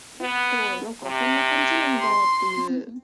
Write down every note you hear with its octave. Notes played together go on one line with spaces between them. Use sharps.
B3
C3
C6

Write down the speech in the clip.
結構なんかこんな感じなんだっていううん。